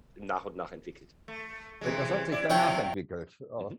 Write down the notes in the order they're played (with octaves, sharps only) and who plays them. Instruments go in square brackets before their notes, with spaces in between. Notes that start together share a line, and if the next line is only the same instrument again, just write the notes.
[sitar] A3
C3 E3 G#3
E4 D5
[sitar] C3 F3 F4 [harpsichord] E4 C#5 G5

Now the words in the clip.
nach und nach entwickelt? Das hat sich danach entwickelt, mhm.